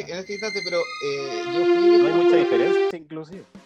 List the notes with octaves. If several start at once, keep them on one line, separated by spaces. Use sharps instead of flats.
C7
D#6
F4
G4